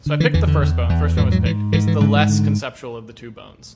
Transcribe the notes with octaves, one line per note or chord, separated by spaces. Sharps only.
D3
E3
E2 E3
D3
E2
E2
G#2 E3
F#3
G#2 E3
G#2 E3
E3
G#2 D3
E3
D3